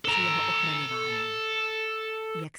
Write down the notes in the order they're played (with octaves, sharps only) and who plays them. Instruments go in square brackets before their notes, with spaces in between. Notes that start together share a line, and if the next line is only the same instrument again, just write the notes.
[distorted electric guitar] A4 A#5